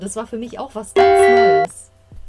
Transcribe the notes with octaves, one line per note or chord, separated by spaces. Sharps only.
G4 F5 G5
G4 B6
F5